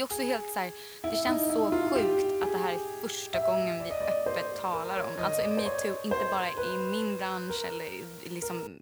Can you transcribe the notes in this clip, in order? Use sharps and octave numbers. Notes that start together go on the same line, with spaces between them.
G#4
E4
D#4
E4
F4
G4
G#4
E5
D5
D#5
D5
C5
A#4
C#5
D#5
D5
C5
C#5
C5
B4
A#4
A#4